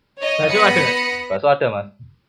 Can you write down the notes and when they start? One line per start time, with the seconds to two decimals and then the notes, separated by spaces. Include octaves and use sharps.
0.20 C#5 D#5
0.50 B3 B5 D#6 A#6 C#7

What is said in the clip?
Bakso ada nggak? Bakso ada mas